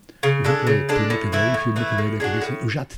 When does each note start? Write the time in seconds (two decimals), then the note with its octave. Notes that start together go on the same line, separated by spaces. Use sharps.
0.23 C#3
0.44 G#3 D4 A4
0.67 C#3
0.89 G#3 D4 A4
1.10 A2
1.32 E3 A3 E4
1.54 A2
1.76 E3 A3 E4
1.98 A2
2.20 G#3 D4 F#4
2.42 A2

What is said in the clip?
E um colega pôs uma cadeira, enfiou-lhe uma cadeira na cabeça e eu já te